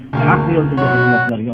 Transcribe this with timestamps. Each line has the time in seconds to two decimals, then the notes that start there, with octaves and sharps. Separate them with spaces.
0.13 D2 A#3 F5
0.77 B2 F#3 F#4 C#5